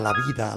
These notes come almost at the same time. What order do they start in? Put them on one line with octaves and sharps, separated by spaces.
F6 D#6 G#6